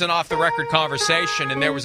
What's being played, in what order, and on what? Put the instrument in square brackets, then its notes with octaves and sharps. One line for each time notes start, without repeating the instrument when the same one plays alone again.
[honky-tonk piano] A#4
[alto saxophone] G#4
C#4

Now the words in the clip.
an off the record conversation and there was